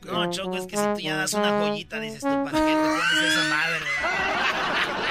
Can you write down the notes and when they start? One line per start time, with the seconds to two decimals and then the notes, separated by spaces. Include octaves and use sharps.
0.13 F3
0.43 F#3
0.73 G#3
1.04 D#3
1.33 G#3
1.93 A3
2.23 C#4
2.53 D#4
3.14 D#4